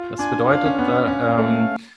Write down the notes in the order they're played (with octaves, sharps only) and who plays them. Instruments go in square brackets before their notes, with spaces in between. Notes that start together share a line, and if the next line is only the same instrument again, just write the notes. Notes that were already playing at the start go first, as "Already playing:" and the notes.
Already playing: [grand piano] F4
[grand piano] D4 [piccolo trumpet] G#5
[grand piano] D4 [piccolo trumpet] F5
[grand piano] C#4
[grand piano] B3 [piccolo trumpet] F#5
[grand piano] C#4 [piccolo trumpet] F5
[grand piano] A3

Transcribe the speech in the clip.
Das bedeutet, ähm,